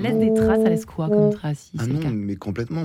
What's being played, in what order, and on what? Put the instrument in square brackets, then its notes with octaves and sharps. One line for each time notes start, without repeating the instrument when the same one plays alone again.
[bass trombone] A3
G#3